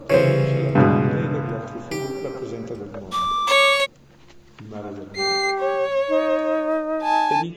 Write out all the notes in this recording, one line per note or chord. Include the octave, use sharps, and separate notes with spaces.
C2 C#3 E3 C5 C#5
G2 B2 G#3
G4
D6
C#5
G4 C7
C#5
D#4
G#5 A5